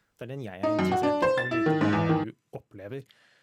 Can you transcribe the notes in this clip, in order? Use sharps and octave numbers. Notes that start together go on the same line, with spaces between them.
D#4
F#2
F#4
D4
C5
A6
E4
D#3
G#2
E2
D#3